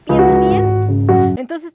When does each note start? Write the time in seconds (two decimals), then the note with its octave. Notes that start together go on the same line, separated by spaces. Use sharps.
0.09 C#2
0.19 F#4
0.29 C#2
0.49 G#1
0.69 G#1
0.88 C#3
1.09 F#2 F#4